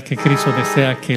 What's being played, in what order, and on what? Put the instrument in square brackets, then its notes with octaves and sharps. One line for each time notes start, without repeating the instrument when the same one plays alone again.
[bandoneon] E3 G3 D#4 G#4 A4 D#5